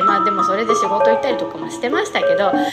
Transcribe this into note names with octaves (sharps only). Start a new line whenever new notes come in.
E6
E4 D#6
E4 D#6
G#4 D6
A5
C#5 A5
G#5
E4
E4
G#4
C#5
G5
D4 F#5